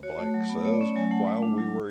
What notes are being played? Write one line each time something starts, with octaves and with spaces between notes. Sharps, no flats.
F#4 C#5
A3
F#3
B3
A3 C#5
D5
C#4 C#5
F#3 G#5
A3 F#5
G#3
D4
F#3